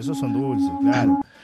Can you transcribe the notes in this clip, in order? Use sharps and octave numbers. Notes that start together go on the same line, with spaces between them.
C#4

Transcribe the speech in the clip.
esos son dulces, claro.